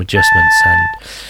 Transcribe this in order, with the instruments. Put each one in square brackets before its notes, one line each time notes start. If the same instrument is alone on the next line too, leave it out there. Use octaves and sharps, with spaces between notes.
[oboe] A5